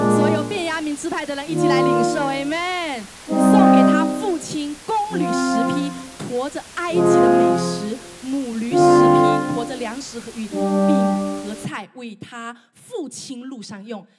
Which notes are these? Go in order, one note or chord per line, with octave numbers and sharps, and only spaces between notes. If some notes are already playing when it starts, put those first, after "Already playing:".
Already playing: A#2 G#3 D4
D#3 A#3 D4 F4
G3 C4 D#4
F3 C4 F4
C3 F3 G#3
D3 G3 C4 F4
G3 D4 G4